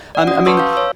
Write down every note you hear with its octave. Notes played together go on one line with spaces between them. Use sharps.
D5 F#5
C#4 F#4 F#5 D#6
B4 A5 C6 C#6 D#6 E6
F5 G6
C#5 E6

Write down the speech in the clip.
Um, I mean,